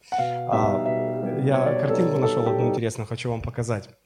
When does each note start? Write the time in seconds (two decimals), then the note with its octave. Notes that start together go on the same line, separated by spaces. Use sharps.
0.12 F#5
0.18 B2 F5
0.52 G3 B3 D#4 E5
0.86 B2 E5
1.20 G3 B3 D#4
1.54 B2 C#5
1.66 D5
1.76 C#5
1.88 G3 B3 D#4 A4
2.23 B2 A4
2.46 G4
2.57 G3 B3 D#4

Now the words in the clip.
А, я картинку нашел одну интересную, хочу вам показать.